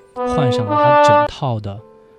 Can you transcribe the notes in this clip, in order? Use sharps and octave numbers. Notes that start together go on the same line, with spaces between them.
B3
D4